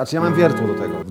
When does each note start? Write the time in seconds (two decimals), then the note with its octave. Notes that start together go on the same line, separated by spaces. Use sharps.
0.19 A2 F#3 A3 E4 G#4
0.66 G#4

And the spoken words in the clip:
a czy ja mam wiertło do tego w